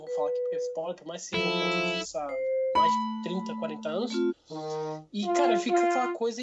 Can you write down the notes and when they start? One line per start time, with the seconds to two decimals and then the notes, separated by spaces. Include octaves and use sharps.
0.07 B4
1.34 F3 F#3 E4 A4
2.29 C5
2.75 A3 B5
4.11 A3 C4 F4
4.51 D#3
5.24 F4
5.68 F4